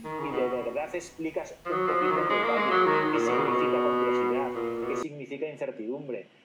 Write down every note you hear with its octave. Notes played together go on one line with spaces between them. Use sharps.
D#3
C#3
B2
F3
F#3
F3
F#3
D#3
F3
G#3
A#3
G#3
F#3
D#3
A#2
B2
C#3
B2
A#2
B2